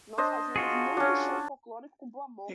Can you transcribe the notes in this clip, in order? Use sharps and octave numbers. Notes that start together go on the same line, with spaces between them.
D4 C5 D#5
F4 F#4 G#4
C#4 D4